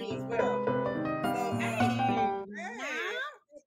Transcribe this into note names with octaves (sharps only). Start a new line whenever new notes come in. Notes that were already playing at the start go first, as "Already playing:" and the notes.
Already playing: G3
C3
A#4
G#3 B4
C3 B4
D5
D#3
D#5
G3 F5
A#2
A#2 F#5
G5
G3
G5